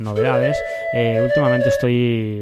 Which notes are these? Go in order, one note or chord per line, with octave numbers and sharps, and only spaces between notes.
A4
B4
C#5
D5
E5
C#5
D5
D5
C#5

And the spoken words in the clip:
novedades, eh, últimamente estoy